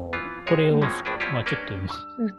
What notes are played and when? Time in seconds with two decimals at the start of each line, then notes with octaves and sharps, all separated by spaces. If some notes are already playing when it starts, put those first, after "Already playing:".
0.13 E3 B3 F4
0.47 A#1 D#2 G#3 G#4 A#4 C#5
0.82 B2 F3 G#3 A#3 C4 C#4
1.05 A#1 A2 D4 E4 B4
1.20 B2 C4 C#4 E4 F4 G4
1.46 A#3 C#4 A#4 B4 G5 A5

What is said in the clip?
の、これうん。をす、まあちょっと、ま